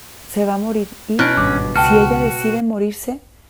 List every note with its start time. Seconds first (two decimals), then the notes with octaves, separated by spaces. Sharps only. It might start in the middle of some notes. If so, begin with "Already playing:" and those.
1.19 B2 C#4 E4 F6 F#6 D7
1.37 G#1 G2 D6
1.76 C#2 F#4 G5 A5 F6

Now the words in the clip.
se va a morir. Y si ella decide morirse,